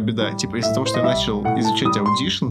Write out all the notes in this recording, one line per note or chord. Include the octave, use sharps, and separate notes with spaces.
G3
A2 E5
C5
D#5
G3 E5
A2 F#5
A5
G3 D#6
C6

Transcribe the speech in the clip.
беда? Типа из-за того, что я начал изучать Audition,